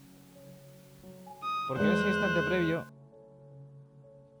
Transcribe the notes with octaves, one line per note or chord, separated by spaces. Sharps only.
D#6
E2 G#3 C5 F#6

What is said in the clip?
Porque en ese instante previo